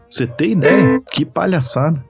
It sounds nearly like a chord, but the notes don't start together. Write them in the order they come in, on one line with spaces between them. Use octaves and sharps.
A4 B4 C4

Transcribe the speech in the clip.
Você tem ideia? Que palhaçada.